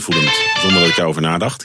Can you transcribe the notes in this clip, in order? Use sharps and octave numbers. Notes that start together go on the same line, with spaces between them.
C5
A4
A5
D5
F5
B4